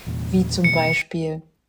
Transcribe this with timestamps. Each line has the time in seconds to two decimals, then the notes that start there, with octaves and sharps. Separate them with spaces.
0.07 E2 A#2
0.64 B2 D#3 A#3 C#7